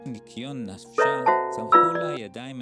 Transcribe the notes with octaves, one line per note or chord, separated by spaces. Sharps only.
A4 B4 C#5 D#5 E5 A#5
F#4 C5 E5 F#5 A5
F4 B4 D5 F5 B5 E6
D5